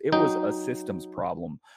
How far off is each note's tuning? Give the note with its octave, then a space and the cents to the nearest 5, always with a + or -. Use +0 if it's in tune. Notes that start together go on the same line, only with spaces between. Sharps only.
F#3 +0 D#4 +0 G5 +0